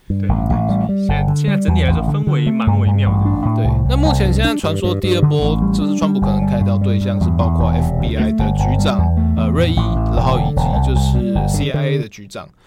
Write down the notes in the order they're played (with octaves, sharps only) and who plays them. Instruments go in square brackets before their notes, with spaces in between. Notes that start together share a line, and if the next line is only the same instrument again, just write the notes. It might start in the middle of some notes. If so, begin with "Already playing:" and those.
[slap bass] G2
A1
A1
G3
G3
G1
D3
G3
E2
A1
D3
D3
A3
G2
G2
A1
D4
A2
C2
C2
C2
G2
D4
G2
G2
G2
D3
A1
G3
D4
G3
G1
G3
G2
G3
G2
E2
E2
E1
C3
D2
A3
G1
G1
G3
E2
A3
E2
A2
A1
A2
E1
D3
E1
C2
C2
G3
G1
D3
D3